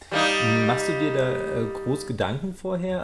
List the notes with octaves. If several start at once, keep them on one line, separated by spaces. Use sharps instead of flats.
G3 A#3 D#4